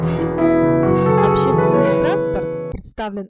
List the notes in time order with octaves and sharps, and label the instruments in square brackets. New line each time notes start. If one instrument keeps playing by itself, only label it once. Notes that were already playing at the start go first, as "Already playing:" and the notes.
Already playing: [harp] E1 C#4
E2
[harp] B3 [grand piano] E4
[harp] C#3
[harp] F#2 [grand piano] F#4
[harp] D3 [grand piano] A4
[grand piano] G#4
[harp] C#4 [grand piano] A4
[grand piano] A4
[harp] E3
[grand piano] B4
[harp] C#4 [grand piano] C#5
[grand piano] B4